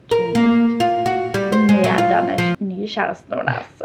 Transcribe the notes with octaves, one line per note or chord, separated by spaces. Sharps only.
A#4
A#3
F4
F#4
G3
C5
G#3
F#3
F4
F3